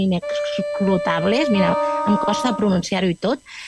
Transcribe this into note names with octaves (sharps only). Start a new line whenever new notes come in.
D5
D4 D#4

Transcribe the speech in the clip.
inescrutables, mira, em costa pronunciar-ho i tot,